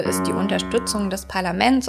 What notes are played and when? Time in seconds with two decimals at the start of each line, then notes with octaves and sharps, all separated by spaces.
0.05 F#2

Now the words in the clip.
ist die Unterstützung des Parlaments